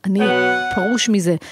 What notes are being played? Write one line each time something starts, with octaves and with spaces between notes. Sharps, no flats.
B2 F#3 B3 F#5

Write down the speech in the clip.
אני פרוש מזה,